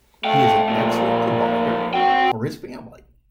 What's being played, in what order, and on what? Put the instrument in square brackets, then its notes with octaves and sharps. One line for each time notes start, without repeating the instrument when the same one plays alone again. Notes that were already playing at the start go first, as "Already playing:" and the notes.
[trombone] A3 [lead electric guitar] F5 G5
[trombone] A#2 [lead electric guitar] F3 A3
[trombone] A#3
[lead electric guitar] C4 G5 [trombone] F#4